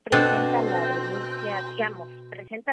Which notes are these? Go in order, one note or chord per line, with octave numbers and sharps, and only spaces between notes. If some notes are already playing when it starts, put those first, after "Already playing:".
B2 C4 D4 A4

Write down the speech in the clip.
presenta la denuncia, digamos, presenta